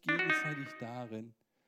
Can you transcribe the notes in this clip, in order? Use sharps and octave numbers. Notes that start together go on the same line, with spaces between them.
D4
F#4
D#4